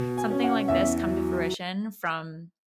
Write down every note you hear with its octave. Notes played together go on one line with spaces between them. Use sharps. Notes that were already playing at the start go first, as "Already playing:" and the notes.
Already playing: B2
G#5
C#4
F#5
E2 E5
F#3